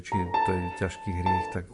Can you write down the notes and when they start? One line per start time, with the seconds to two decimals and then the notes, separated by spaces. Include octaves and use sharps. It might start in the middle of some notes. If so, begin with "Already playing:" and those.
0.12 A#5
0.34 A5
1.26 A5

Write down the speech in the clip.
či to je ťažký hriech, tak